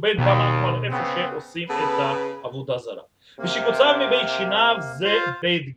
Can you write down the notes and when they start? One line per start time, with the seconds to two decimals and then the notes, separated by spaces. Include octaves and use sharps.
0.18 D#2 B2
0.89 C#3 B3 C4
1.69 C#3 B3 A4 B4
3.39 C3 A#3
5.05 F4 C5 F5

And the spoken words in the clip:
בית במה, כלומר איפה שעושים את העבודה זרה. ושיקוציו מבית שיניו זה בית